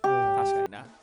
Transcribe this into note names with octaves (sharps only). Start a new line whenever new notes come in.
G4